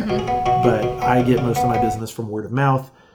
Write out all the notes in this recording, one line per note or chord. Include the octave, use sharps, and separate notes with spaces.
B2
G#4
B3
B2 F#4
B2
B2
B3
C#3
C#3
B3
B3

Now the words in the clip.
Mm-hmm. But I get most of my business from word of mouth,